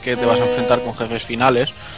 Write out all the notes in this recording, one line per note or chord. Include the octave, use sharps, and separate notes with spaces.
B3 D#4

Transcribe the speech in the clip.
que te vas a enfrentar con jefes finales,